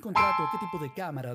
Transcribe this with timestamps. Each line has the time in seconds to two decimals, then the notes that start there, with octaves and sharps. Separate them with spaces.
0.15 G#5 A5 C6 E6 C7 D7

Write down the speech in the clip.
contrato? ¿Qué tipo de cámara